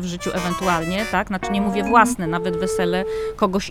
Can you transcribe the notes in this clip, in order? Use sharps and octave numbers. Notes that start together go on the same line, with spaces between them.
D5
F3 A#3 D#4
E4 C#6
C4 E4
E5
F#3 D5
A#3 F#4
G3
C#4
B3
A#3
A4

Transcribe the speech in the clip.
w życiu ewentualnie, tak? Znaczy nie mówię własne, nawet wesele kogoś